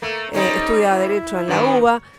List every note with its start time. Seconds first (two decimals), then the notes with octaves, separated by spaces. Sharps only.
0.02 A3 A#3
0.34 G3 C4 C#4 D#4
0.90 E4
1.48 G2 D#3 B3